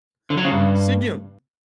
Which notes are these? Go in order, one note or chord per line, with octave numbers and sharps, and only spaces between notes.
D3
F#3
C#3
G2